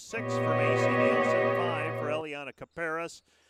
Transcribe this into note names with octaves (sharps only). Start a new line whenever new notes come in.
A#2 B3 G4 C#5 D#5